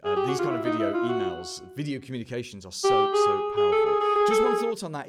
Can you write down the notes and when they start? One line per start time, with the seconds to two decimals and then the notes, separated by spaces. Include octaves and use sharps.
0.05 G#4
0.16 G4
0.28 F#4
0.39 F4
0.50 E4
0.65 D#4
0.79 E4
0.94 F4
1.09 F#4
2.84 G4
3.13 G#4
3.57 G#4
3.72 A4
3.86 G#4
4.01 G#4
4.16 G#4
4.30 A4
4.45 G#4